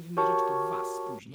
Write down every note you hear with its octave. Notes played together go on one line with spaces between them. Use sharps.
F#4 G4 A#4 C#5 A5 C#6